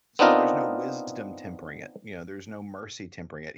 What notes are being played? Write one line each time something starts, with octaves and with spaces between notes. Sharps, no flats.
B3 C4 D4 D#4 F4 A#4